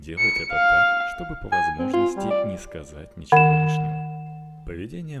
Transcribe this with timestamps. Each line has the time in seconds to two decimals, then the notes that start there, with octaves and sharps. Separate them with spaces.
0.19 C#7
0.53 F5
1.52 G#5
1.79 C4
1.93 F4
2.17 G3
2.31 D5
3.32 D#3 F#5 E7